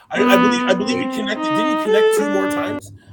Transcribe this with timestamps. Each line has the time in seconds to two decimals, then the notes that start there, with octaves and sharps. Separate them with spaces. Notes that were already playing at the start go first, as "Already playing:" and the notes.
0.17 B3
0.78 C4
1.39 D#4
1.88 A4
2.20 D4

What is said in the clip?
I, I believe I believe he connected. Didn't he connect two more times?